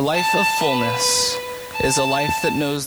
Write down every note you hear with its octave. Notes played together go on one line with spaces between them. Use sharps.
A5
B4
A5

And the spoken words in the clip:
life of fullness is a life that knows